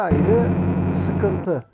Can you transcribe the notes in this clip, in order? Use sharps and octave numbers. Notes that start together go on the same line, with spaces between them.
G1 F#2 F3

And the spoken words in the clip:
ayrı sıkıntı